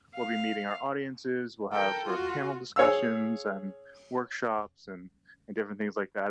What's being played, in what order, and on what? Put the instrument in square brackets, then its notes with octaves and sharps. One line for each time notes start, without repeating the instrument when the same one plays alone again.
[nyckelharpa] F5
[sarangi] A4 [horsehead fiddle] A#4 G5
[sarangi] F4 [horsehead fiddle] F#4
[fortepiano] G#4 C#5 F5 E6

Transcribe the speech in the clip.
we'll be meeting our audiences. We'll have sort of panel discussions and workshops and, and different things like that.